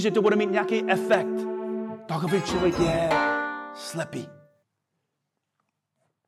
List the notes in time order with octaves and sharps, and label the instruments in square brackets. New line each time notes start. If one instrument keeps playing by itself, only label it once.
[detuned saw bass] F4 [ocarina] F#4
[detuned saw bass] A3
[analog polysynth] F3 G#4 G#5 C#7 D#7 E7
C2 F2 A#3 B5
G#1 C#2 A#2 D#6 E6 E7
[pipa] G3 A#3 C4 D4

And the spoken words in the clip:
že to bude mít nějaký efekt. Takový člověk je slepý.